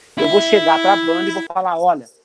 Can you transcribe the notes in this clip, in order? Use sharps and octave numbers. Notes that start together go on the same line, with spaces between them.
E4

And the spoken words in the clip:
eu vou chegar para a banda e vou falar, olha,